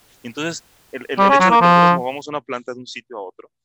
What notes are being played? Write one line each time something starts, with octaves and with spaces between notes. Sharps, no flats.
G3
C#4
F#3
A#3
F3